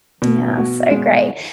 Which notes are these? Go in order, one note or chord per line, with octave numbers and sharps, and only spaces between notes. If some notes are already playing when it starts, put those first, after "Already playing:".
B2
F#4
G#3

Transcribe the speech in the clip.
Yeah, so great.